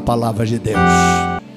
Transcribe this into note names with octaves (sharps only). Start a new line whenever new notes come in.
F2 G4 F#5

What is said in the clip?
palavra de Deus.